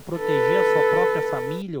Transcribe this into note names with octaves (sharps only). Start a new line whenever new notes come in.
A4 B4